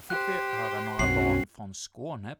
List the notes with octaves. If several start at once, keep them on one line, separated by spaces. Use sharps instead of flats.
G4 C5 F#6
C6
B1 F#2 C4 C#4 F#4 C7 F#7